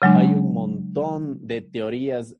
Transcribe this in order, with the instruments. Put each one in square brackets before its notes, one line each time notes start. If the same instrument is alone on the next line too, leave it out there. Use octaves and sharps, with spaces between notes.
[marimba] C#3 F#3 G#3 D4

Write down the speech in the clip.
hay un montón de teorías